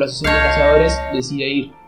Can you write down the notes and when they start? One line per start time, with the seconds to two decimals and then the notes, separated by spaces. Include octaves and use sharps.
0.24 C2 C#5 D#5 F5 A5 G6 C#7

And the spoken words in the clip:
la asociación de cazadores decide ir.